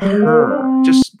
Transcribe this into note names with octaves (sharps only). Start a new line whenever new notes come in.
G3
G#3
A#3
C4
D4
C4